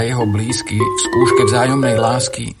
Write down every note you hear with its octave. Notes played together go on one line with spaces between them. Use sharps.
D#4
E4
F#4
E4
F4
F#4
G4
G#4
G#4
C#5
C5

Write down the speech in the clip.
jeho blízky v skúške vzájomnej lásky